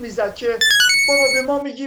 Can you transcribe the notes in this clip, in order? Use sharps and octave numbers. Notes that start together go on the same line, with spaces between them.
A6
G#6
F#6
C#7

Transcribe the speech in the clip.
می‌زد که بابا به ما میگی